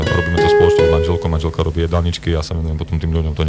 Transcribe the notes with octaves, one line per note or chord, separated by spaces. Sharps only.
C#5 B5
G#4
B4